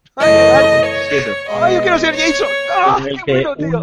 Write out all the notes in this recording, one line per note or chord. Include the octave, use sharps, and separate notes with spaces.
F#2 C#3 E3 A3 D#5
C#5
B2 G#3 D#5
C#5
C#5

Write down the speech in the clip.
¡Ay, qué Eh, grande! contra siete. ¡Ay, yo quiero ser Jason! ¡Ah, en el qué que bueno, tío!